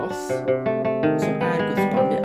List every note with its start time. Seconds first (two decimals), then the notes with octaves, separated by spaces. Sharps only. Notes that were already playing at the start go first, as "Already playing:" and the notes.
Already playing: F#4
0.10 D4
0.29 C3
0.48 C3
0.66 A3
0.85 A3
1.03 D#3
1.22 G#3
1.41 B3
1.59 G#3
1.77 G3
1.97 C4